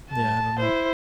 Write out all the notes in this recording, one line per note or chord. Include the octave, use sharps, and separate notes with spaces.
A5
E4 C5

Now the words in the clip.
Yeah, I don't know.